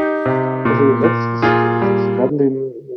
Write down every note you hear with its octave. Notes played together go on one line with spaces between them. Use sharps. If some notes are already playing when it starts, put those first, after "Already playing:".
Already playing: D#4 G4
C3
A#2
A#2
A#2 F4 G#4
G3